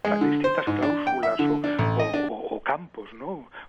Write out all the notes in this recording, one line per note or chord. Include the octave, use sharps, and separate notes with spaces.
G#3
D3
C5
G#2
D4
G5
E5
D3
D4
A1
D#5
D4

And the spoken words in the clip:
distintas cláusulas o, o, campos, ¿no?